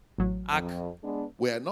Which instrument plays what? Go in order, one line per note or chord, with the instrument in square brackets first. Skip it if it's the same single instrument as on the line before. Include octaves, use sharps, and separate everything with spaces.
[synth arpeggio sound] A1 F#3
[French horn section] F2
G#3 B3 D4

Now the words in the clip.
Ak,